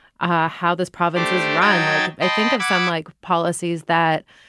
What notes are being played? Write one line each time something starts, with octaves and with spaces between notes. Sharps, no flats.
A3 D4 G4 C5 D5
F#3 D#4 G5 A5 G#6 A6
D#5 G5 A5 B5 C6
F#5 B5 D6 E6 G#6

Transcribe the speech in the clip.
uh, how this province is run. Like, I think of some like policies that